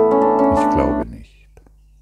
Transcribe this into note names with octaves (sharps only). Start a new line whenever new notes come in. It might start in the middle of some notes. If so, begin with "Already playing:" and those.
Already playing: A2 E3 A3 B3
C#4
D4
C#4
D4